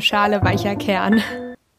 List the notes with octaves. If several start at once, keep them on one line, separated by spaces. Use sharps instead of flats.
C#5
F#5
A1
F4
D4
F5
A6
B3